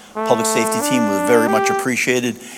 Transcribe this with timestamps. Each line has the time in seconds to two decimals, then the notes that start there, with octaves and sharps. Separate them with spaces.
0.16 A3
0.82 D4
1.48 G4